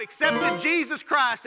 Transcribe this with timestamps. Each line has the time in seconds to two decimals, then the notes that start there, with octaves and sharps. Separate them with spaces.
0.24 D5
0.29 A#3
0.35 B4
0.41 F4
0.46 C5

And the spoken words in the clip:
accepted Jesus Jesus Christ.